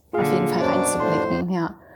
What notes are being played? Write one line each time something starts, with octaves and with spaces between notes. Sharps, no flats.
A#2 D3 F4 G#4 F5
F#2 B2 C#4 D4 C5 D5
F2 A2 C5 C6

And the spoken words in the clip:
auf jeden Fall reinzublicken, ja.